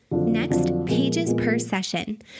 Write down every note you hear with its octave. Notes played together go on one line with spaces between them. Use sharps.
F2 D3 F#3 D4 F4
F2 D3 F#3 D4 F4
A#2 F3 G#3 B3
A#2 F3 G#3 B3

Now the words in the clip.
Next, pages per session.